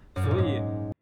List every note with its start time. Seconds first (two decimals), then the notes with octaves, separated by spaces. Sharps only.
0.16 F#2
0.23 A#2
0.31 G#2
0.38 G#3